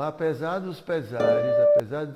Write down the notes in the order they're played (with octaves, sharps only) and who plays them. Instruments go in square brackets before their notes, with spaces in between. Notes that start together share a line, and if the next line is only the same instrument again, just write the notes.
[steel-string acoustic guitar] D5